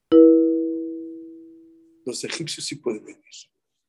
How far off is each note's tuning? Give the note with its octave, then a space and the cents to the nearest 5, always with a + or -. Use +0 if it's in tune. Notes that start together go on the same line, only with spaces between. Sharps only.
E4 -10 B4 -45